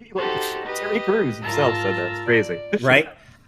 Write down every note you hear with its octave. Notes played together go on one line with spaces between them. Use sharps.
D#4 F#4 G4 A4 C5
G4 B4 D#5
G#2 F4 A#4 A5 A#5 E6
D5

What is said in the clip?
Like Terry Crews himself said that. It's crazy. Right.